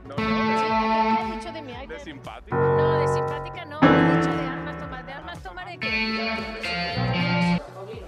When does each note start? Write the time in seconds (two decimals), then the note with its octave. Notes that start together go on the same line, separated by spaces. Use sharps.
0.18 A3
2.51 F#1
3.82 F#2 D3 E3 C4 D4
5.83 A3
6.65 C5 F5
6.97 B1
7.15 F3